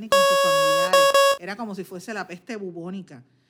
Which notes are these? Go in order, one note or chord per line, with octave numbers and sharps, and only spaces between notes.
C#5
C#5
C#5